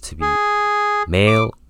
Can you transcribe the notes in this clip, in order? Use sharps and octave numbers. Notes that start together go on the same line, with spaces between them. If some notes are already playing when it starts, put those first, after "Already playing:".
G#4
D6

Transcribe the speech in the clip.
to be male